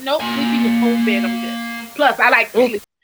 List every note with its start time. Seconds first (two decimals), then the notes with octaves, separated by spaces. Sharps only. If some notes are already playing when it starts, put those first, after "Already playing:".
0.20 A#3 G#5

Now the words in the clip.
Nope, sleep in your own bed. I'm good. Plus, I like oh. to sleep